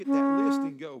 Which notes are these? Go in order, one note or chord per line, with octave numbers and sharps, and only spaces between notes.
C#4